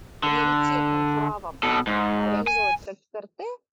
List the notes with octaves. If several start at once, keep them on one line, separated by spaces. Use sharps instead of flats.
D3
B2 A4
G#2
G#5